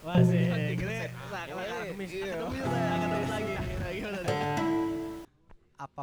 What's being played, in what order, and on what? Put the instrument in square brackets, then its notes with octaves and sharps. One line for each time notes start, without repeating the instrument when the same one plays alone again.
[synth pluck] B2 F3
[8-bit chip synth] G2 C3 [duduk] F3 [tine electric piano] C4 F4 G#5 [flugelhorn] E5
[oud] D3
E4